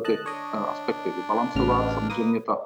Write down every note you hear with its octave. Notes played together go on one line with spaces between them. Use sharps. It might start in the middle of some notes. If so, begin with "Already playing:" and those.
D#5 A5 F#6
D4 C#5 D#5
A1 C#3 F6
A#3 B4 D#6